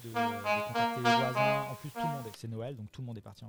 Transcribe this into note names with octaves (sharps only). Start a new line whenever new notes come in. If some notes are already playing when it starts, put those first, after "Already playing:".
A#3
G#3
A#3
A#3
G#3
A#3